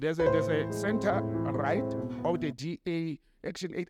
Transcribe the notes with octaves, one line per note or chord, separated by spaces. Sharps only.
B4
A2 C5
E3
G#3
C4
A2
E3
G#3
C4
B2
B3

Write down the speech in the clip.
There's a there's a center right of the DA ActionSA.